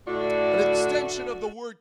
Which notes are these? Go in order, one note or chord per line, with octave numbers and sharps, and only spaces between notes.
A2 D3 D4 F#4 D5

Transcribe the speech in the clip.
An extension of the word